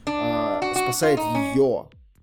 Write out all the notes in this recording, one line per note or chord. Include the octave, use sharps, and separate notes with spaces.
D4
F#4
F#4
F4
D#4
C#4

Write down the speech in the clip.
э, спасает ее.